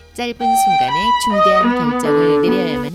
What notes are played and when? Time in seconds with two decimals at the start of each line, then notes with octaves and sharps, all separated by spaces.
0.41 G5
0.91 B5
1.33 D#5
1.63 B3
2.04 D3
2.45 B3